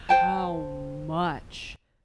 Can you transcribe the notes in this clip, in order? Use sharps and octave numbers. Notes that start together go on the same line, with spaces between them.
C5 G5 A5